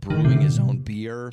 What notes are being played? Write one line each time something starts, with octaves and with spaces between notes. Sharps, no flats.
D#3
C3
D3
A#2
C3